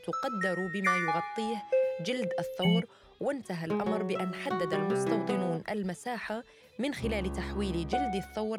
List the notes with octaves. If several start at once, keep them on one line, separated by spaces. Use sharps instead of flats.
E6
A#6
D6 F#6 A6 A#6 C7 D7
G#5
C5
F3 C#7 F#7
G#3
F#3
E5
F#4
G3
C3
E3
B3
C#2
F#5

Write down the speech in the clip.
تقدر بما يغطيه جلد الثور وانتهى الأمر بأن حدد المستوطنون المساحة من خلال تحويل جلد الثور